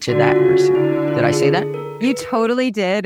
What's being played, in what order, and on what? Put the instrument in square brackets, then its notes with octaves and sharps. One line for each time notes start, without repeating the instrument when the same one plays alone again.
[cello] D3 [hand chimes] F#4
[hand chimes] F4
F#4
[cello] C#3
[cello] D3 [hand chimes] E4
[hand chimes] F4
G#4
A4
A#4
B4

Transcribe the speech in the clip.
to that person? Did I say that? You totally did.